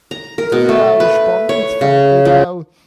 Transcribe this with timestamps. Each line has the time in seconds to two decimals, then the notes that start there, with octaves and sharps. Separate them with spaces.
0.11 A#5
0.38 A#4
0.52 B2
0.69 A3
1.00 B4
1.49 C#5
1.81 C#3
2.25 F3